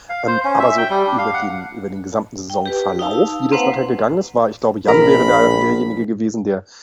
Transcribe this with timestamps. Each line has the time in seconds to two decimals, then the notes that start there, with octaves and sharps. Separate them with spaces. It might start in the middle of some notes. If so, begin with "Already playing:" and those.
0.09 F5
0.27 C5
0.44 C#4
0.59 E5
0.77 G5
0.90 G3
1.07 D4
1.18 F5
1.34 F#5
2.50 G5
2.66 G4 B4
2.99 D#4 F5 A5 E6
3.51 A#3 C4 B4 C5 F#5
4.88 A#1 A#4 B5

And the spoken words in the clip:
Ähm, aber so über den, über den gesamten Saisonverlauf, wie das nachher gegangen ist, war, ich glaube, Jan wäre der, derjenige gewesen, der